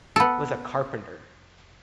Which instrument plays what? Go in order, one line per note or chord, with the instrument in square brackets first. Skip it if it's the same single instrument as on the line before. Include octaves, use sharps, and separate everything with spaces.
[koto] B3 A4